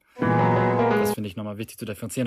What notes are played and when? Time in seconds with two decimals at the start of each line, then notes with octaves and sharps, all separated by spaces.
0.21 A#2 E3 G#3 B3
0.39 F#3
0.56 F#3
0.79 A#3
0.90 G#3